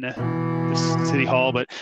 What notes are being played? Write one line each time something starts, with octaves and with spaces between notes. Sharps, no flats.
B2 E3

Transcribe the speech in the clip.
the, the city hall but